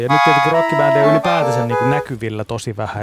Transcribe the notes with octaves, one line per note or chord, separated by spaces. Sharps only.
F5 G#5 B5 C#6 D#6
E4 E5 A#5 B5
A3 C#4 E5 A5
D5 G5 A5 C6 D6 D#6
A#3 A4 D5 A5
G#4 B4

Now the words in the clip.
Ja nyt tietenkin rockibändejä on ylipäätänsä niin kuin näkyvillä tosi vähän.